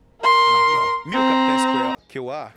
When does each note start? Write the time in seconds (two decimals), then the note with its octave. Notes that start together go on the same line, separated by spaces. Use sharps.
0.21 A#4 C6
1.14 C4 A#5